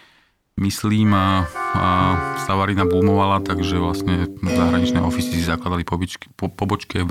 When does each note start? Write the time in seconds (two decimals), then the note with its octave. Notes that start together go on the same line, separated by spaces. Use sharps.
1.05 C5 D5
1.54 F4 G4 F#5
2.01 C#3
2.79 A4
3.36 G2
4.46 D2 B2 D#5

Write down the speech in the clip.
myslím a, a stavarina boomovala, takže vlastne zahraničné ofisy si zakladali pobočky, po, pobočky v